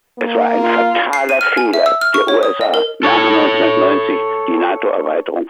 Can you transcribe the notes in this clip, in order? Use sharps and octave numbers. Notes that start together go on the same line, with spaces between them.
A#3
F4
C7
D#7
F6
G#5
E5
E6
F6
C#6
C#5
D#6
D#5
A#4
A4 C#5